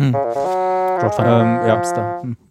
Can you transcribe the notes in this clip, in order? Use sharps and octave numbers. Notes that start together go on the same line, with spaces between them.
C#3
A#2
C#3
F#3
F3
G#3
F3
F#3
F3